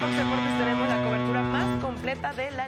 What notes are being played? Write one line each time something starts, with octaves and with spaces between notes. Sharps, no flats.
B2 B3